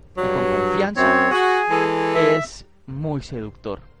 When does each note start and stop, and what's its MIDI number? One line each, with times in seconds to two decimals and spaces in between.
0.18 0.82 43
0.18 0.82 54
0.96 1.26 42
0.96 1.31 60
0.96 1.31 73
1.31 1.59 66
1.31 1.84 68
1.31 1.84 80
1.70 2.32 52
1.70 2.32 56
1.70 2.32 69
2.15 2.44 76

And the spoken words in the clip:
y con confianza es muy seductor.